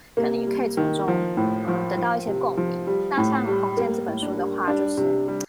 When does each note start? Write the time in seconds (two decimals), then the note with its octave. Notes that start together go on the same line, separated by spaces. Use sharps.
0.17 C3 A#3
0.47 G3
0.77 D#3
1.08 F3
1.37 A2
1.68 F3
1.97 F3
2.27 C3
2.57 F3
2.87 G3
3.17 A2
3.47 G3
3.77 G3 A#3
4.08 A2
4.22 D4
4.37 G3
4.68 G3 D4
4.97 C3
5.28 G3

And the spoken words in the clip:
可能也可以从中呃得到一些共鸣。那像《红线》这本书的话，就是